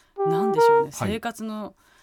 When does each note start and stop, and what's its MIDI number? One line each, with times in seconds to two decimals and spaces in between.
0.19 0.52 67
0.57 0.81 70